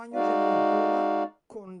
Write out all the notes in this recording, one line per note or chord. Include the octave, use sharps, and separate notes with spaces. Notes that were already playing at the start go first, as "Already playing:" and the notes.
G#3 D#4 F#4 D5 F5